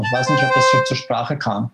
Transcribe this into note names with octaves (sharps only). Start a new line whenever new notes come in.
A5
G5
C5
G5
C5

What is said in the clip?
Ich weiß nicht, ob das schon zur Sprache kam.